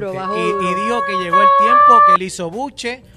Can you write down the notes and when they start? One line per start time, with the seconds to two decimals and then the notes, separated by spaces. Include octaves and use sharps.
0.24 C#5
1.32 C#5
1.68 D5